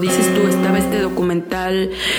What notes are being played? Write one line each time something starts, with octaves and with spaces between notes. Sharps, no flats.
F#3 C4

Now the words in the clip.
dices tú, estaba este documental